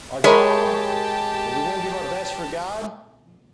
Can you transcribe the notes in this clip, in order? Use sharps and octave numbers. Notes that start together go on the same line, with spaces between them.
G#3 G4 A#4 C#5 A5 B5